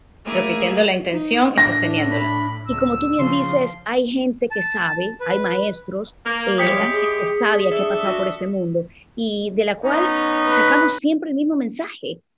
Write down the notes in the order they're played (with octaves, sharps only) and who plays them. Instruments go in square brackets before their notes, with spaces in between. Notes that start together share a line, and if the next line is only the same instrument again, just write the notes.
[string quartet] A3 A#3 E4 G#4
[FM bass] D#4
[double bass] A2 [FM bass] D4 [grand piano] A#6
[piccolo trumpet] B5
[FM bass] C#2 [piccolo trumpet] E6
[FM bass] C#3 [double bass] F3 [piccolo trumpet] C6
[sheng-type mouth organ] A5
B4
[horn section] A#3
[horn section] G#3 E4 G4 [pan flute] C#5 [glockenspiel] D#6 B6 C#7
[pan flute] G#4
[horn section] D4 A4 E5
[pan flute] F#4
[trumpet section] B3 C#4 D#4
[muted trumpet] B4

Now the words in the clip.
repitiendo la intención y sosteniéndola. Y como tú bien dices, hay gente que sabe, hay maestros, eh, hay gente sabia que ha pasado por este mundo y de la cual sacamos siempre el mismo mensaje,